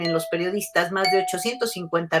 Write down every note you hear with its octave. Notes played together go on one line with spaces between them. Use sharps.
E5
F#5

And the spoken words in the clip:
en los periodistas más de 850